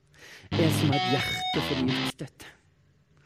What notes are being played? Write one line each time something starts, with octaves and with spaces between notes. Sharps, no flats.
G#2 D3
F#3 F#5
F#5
E2
C#2 C4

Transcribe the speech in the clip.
En som har et hjerte for de utstøtte.